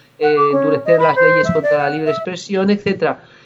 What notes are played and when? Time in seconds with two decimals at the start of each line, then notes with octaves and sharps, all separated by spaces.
0.22 F#5
0.36 D6
0.52 C#4
0.85 D#5
0.99 B5
1.15 C5
1.44 E5
1.62 D5
1.79 F#5
2.05 E5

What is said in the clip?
eh, endurecer las leyes contra la libre expresión, etcétera.